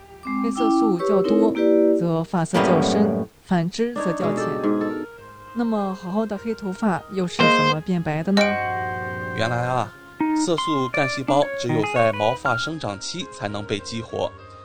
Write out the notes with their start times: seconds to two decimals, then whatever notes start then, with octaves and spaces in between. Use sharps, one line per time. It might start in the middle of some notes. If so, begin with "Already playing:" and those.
0.23 G#3 C4 D6
0.55 C#4 E4 G5 D6 E6
0.99 G4 B4 C#5 C#6 E6
1.24 C4 D#4 E4 A#4 C#5
1.55 A#3 E4 G4 B4 D5
2.54 F#2 A2 G3 A#3 B3 C#4
3.96 D4 D#4 C#5
4.21 B2 G#3
4.37 G4 A4
4.64 G#2
4.81 A4
7.41 G#3 A#3 C5
8.37 A#1 G2 F#4 C5 D#5 D7
10.21 D#4
10.58 C6
10.94 D5
11.28 D4
11.42 C#5
11.69 D#3
11.84 G#4
11.96 C#5
12.13 B4
12.46 F6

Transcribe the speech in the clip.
黑色素较多，则发色较深；反之则较浅。那么，好好的黑头发又是怎么变白的呢？原来啊，色素干细胞只有在毛发生长期才能被激活，